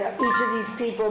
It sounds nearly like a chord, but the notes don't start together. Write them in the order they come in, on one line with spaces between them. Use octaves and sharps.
C6 A#6 D6 A6 F6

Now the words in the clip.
how each of these people